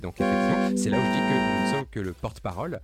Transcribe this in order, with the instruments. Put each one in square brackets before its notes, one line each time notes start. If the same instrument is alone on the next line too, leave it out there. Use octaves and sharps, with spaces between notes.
[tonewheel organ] G3 B3 [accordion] F4 C#5 G5
[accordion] A2 G5 A#5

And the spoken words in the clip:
donc effectivement, c'est là où je dis que nous ne sommes que le porte-parole